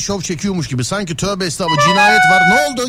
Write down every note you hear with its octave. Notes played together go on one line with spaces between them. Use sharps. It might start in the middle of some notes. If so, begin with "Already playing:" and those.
B5
D5
B5
G#5
F#5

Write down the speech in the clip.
show çekiyormuş gibi. Sanki tövbe estağfurullah cinayet var. Ne oldu